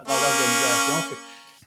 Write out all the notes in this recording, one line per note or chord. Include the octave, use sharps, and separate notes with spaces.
A#3 C#4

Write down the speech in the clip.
l'organisation.